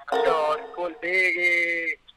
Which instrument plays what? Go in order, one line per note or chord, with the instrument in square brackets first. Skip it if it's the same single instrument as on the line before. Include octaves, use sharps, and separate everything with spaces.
[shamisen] A4 A#4 F#5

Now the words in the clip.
Old School Diggy,